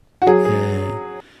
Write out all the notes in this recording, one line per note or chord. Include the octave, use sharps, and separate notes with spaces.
F#4
F#3 G#4
G#4